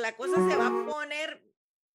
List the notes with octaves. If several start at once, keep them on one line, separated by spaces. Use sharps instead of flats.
F#4
F#3
A#3 G#4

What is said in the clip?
la cosa se va a poner